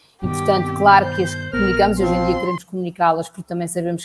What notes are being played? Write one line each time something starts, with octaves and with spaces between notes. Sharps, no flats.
G2 B2 D#3 G4
C4
C5 G6
A#1 B3 A#4 F6
F3 C4 C6